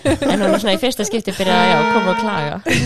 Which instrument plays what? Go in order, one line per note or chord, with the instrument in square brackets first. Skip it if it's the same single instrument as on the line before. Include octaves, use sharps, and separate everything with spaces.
[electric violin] A3 [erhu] A#4